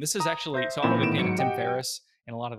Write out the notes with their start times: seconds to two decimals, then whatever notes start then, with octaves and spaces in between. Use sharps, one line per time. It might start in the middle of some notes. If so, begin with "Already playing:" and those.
0.20 A#5 D#6
0.54 C5 E5 G6 A#6
0.83 A#2 E3 C4 C#4 B5 E7
1.01 A2 D#3 B3 D7 E7
1.18 G#2 F#3 C#7
1.38 G4 D#5 F#5 G5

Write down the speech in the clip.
This is actually, so I'm a big fan of Tim Ferriss and a lot of